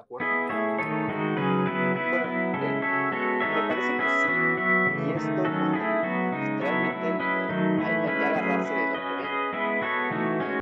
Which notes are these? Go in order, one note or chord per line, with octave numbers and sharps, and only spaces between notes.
B3 E4 G#4 D#5
A3 E4 G#4 C#5 E5
D#3 A3 D#4 A4 C#5
D#3 G#3 D#4 F#4
C#3 F#3 C#4 G#4 B4
F#3 B3 E4 B4
B3 E4 B4
F#3 B3 E4
C#3 G#3 C#4 E4 A4
C#4 F#4 A4 C#5 E5
G#3 B3 F#4 A4 C#5
G#3 D#4 A4 C#5 E5
B3 F#4 B4
C#4 G#4 B4 E5
E3 B3 F#4 C#5 E5
F#3 B3 F#4 C#5 E5
C#3 E3 A3
D#3 A3 D#4
D#3 F#3 C#4 F#4 A4
A3 E4 G#4
F#3 B3 F#4
C#3 G#3 D#4
F#3 B3 E4 A4 C#5
F#3 A3 E4
F#3 C#4 E4 B4 D#5
D#3 F#3 A3 D#4
E3 A3 E4 B4
G#3 C#4 E4 B4
F#3 A3 C#4 G#4 B4
C#4 E4 B4
C#4 F#4 B4 D#5
C#4 G#4 B4 D#5
G#3 B3 E4 B4 E5
B3 F#4 A4 C#5
E3 A3 D#4 F#4
G#3 C#4 F#4 C#5